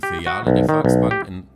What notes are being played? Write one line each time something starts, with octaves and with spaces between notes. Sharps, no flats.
G4
F#4
B1
D#3
B1
G4